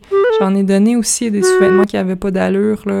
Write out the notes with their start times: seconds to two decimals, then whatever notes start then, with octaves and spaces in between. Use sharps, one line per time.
0.11 G4
0.24 B4
0.30 A4
1.41 F#4